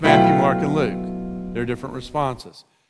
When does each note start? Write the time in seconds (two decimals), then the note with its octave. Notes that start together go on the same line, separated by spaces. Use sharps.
0.04 B2 F#3 A3 E4 F4 G5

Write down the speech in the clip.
Matthew, Mark, and Luke. They're different responses.